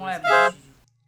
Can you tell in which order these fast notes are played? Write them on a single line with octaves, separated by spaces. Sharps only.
F5 E5 G#4 C5